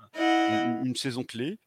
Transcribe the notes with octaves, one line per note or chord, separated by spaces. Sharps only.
E4 D#5 F#5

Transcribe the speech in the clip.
une, saison clé.